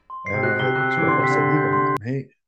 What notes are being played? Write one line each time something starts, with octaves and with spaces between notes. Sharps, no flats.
C6
C7
C3
B2 F#6
C3 G7
C3 F#6
C7
E3
D3 C6
C3
B6
D3
C6
G6
C6